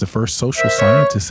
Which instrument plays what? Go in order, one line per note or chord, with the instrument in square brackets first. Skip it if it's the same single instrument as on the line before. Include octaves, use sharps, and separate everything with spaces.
[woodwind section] A#4 C5 E5
[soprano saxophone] C#5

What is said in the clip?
the first social scientist